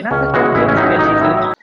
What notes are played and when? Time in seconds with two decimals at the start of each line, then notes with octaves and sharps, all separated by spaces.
0.11 C#2 C#4
0.34 C#3 E3 G#3 F#4
0.55 A1 E4
0.68 C#4
0.77 A2 F#3 D#4
0.98 A1 D#4
1.21 A2 F#3 E4